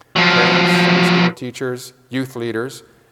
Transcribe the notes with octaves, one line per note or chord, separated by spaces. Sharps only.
F3 F#3